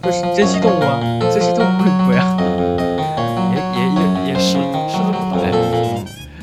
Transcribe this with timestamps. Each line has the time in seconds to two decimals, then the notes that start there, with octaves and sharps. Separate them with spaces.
0.04 F3
0.23 F3
0.42 F#2 C#5
0.54 D#5
0.62 F3
0.67 C#5
0.81 A#2 A#4
1.02 A#2
1.21 F3 A4
1.41 F3
1.60 F#3 A#4
1.79 F#3
1.87 C#5
1.99 F#3
2.13 C#5
2.19 F#3
2.38 F2 D#5
2.58 F2
2.78 F2 D#5
2.98 D#3
3.17 A#2 C#5
3.37 F#3
3.56 F#3 C#5
3.76 F#3
3.96 F#2 C#5
4.16 F#2
4.35 F#2 C5
4.55 C#3
4.74 D#3
4.94 F#3
5.13 F#3
5.33 F2
5.53 A#2 A4
5.73 A#2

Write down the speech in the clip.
就是珍稀动物啊，珍稀动物贵不贵啊？也也也也是是这么道理，嗯，